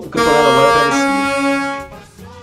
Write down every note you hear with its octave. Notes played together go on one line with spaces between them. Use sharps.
A#3
C#4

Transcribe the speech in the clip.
O que eu estou lendo agora é o Travessia.